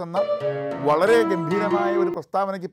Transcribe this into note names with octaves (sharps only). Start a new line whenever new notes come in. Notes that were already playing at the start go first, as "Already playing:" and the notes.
D5
C#3
E2
E4
F#3
F4